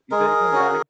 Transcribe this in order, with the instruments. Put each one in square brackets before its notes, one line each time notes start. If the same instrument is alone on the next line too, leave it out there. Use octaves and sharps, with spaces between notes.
[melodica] G#3 G#4 A#4
C#4 F#4